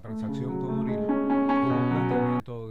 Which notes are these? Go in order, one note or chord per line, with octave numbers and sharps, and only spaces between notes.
A3
C#3
F#3
A3
G#3
C#4
C#4
C#4
B2
F#3
B3